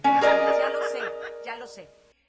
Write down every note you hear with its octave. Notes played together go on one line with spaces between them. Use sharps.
C#4 D4
G#4 A#4 D5 D#5